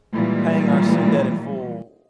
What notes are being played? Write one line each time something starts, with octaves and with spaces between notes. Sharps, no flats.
A#2 E3 G3 G#3